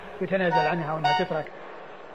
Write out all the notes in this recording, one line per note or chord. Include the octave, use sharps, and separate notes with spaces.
F#5 A#5
F#5 A#5